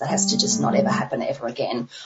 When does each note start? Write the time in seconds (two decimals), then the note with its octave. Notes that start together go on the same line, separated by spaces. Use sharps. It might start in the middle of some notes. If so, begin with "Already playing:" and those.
0.09 G3
0.30 A#3
0.50 A2
0.70 G3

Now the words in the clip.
That has to just not ever happen ever again.